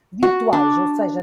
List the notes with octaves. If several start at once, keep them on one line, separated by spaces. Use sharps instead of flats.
F#4
D4